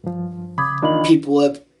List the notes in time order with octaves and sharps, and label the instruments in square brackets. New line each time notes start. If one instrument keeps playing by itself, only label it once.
[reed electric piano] G2 F3
[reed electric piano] C#3 [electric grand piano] B5 [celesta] D6 D#6 G#6
[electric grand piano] D#2 D#3 [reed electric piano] E3 D4 F4 [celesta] D#5 B5 F#7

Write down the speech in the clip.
People have